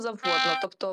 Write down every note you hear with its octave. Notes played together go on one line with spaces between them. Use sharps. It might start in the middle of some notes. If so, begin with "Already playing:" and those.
C4 G5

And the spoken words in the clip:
завгодно. Тобто,